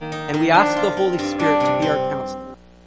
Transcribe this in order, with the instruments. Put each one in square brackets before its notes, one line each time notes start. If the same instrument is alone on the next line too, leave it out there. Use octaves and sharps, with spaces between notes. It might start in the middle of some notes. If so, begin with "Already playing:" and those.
Already playing: [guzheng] D#3 A#3
D#4
D#3
[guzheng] F3 [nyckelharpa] D4
[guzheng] F4
C4
G2
[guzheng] G3 [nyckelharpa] D4
[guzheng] C3
C4